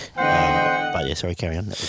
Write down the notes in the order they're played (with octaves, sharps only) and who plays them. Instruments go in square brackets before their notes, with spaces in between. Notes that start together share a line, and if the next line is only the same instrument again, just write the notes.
[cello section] E2 D3 D#5 [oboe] C5 [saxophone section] F#5 [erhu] G5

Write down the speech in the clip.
Um, but yeah, sorry, carry on.